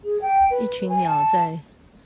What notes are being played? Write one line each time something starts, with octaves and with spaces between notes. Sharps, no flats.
G#4
G5
B4
G#5
A5